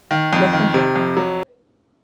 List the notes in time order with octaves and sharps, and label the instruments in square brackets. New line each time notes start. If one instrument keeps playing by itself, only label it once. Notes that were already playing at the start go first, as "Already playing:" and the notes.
[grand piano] D#3
F2
D#3
C3
F2
F#3